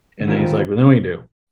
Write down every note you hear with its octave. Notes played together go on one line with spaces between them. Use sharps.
D3
A#2 D#3 G3 C4 F4 A#4